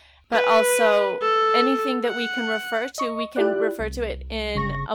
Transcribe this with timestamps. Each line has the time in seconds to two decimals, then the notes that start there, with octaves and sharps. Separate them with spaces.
0.32 B4
1.22 A4
2.07 F#5
2.98 D#5 C#6
3.36 E4 F4 G4 D5 F#6
3.79 C2
4.54 G1 C#3 C#6 A#6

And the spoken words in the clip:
but also anything that we can refer to, we can refer to it in a